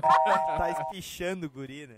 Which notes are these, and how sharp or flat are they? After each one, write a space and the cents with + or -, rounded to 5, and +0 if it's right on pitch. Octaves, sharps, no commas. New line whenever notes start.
E5 -45 G5 -20 A#5 +10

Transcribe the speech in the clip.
tá espichando guri, né?